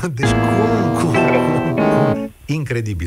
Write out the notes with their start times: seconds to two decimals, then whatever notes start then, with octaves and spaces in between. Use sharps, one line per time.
0.23 E2 A2 A#3 E4 F4 G#4
1.14 B2 E4 G4 C5 E5 G5 A5
1.78 D#3 G#3 A3 C#4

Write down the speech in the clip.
Deci cum, cum, Cred. cum, cum? Incredibil.